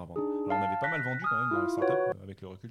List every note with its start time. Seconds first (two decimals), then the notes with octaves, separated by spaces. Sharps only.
0.16 D4 D#4 G#4
0.50 F5 A5
0.84 F#6 A#6 B6
1.22 G#5 D#6 F6
1.51 E4 F4 F5
1.80 F#4 B4 C#5 F#5